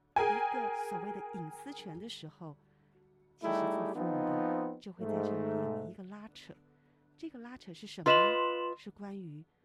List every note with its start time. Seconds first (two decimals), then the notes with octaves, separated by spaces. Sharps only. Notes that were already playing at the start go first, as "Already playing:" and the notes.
0.16 G#4 A#4 G5 G#5
3.43 G3 A3 D#4 E4 G4 G#4
3.95 F3 B3 C4 D#4
4.99 G#2 A3
8.06 F4 B4 D#5 C6 E7 F#7